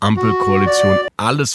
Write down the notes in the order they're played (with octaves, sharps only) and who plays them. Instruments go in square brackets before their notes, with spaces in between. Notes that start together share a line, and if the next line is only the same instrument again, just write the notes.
[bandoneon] F#4
D5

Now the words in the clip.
Ampelkoalition alles